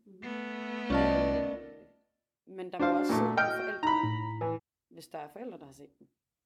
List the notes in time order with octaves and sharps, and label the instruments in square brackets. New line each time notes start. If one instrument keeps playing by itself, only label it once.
[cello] A3 B3
[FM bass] C2 [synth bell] C#4 F4 A5 [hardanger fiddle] D5 D#5
[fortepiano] D4 C5 F5 [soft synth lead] F#4
[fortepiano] A#2 A3
D#5 G5 F6
[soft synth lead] D#4 [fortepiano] A#5 B5
[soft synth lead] A2
[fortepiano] E3